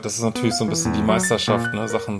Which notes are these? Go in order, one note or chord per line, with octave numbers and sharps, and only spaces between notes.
B3
F5
E3
E2
F#3
A6
A#2
F#6
A#4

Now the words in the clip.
das ist natürlich so ein bisschen die Meisterschaft, ne? Sachen